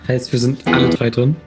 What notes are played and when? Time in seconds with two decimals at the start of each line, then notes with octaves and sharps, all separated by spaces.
0.66 F2 E3 B3 F4 G#4